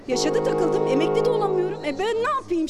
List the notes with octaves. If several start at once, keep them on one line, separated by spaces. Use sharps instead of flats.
D#3 G#3 C4 F#4 G#4 A#4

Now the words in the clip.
yaşada takıldım, emekli de olamıyorum. E ben ne yapayım